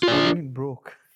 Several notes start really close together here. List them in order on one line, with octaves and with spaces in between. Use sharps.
F4 D5 D4